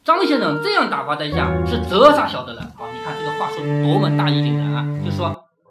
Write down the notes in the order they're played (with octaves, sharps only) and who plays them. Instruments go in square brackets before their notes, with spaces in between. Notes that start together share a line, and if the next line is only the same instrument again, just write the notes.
[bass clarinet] A#4
[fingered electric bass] E2 G2 [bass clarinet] E3 [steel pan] F4 F#4 C#5
[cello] A4
D3
G2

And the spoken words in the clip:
张先生这样打发在下，是折煞小的了？好，你看这个话说多么大义凛然啊！就说